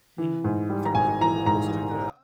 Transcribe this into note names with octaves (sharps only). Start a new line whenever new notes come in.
E3
G#2
G3
A#5
G#1 G#5
E3 A#5
G#2 A#5